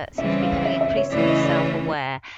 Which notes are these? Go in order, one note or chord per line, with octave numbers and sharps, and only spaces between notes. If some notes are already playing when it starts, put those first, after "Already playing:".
C#3 E3 G3 C4 E5
F5
E5
E5
C#5
C#3 E3 A3 C#4 D5
D#5
D5